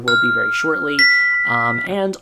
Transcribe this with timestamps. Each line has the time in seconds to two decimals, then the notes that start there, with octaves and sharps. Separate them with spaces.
0.08 F6
0.99 B6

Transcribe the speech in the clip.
will be very shortly. Um, and